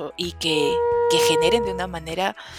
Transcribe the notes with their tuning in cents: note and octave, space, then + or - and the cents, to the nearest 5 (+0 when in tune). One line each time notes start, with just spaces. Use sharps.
A#4 +30